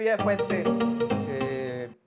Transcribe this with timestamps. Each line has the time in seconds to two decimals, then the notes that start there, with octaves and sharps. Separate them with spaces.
0.19 G#2 G3 G4
0.39 A#4
0.50 G#3 G#4
0.65 G3 A#3 C#4
0.80 A#3 A#4
1.00 A#4
1.10 G#2 C4 C5
1.41 C4 C5